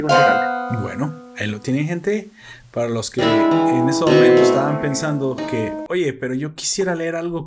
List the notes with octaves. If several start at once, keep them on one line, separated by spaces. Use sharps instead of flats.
B3 C5 F5
G3 G#3 D4 E4
E3
B2 C4 B4 C#6
A3
D#4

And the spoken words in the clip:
aconsejable. Bueno, ahí lo tienen, gente. Para los que en ese momento estaban pensando que, oye, pero yo quisiera leer algo